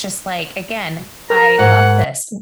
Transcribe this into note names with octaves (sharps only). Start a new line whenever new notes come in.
A#4 A#5
G#2 F#5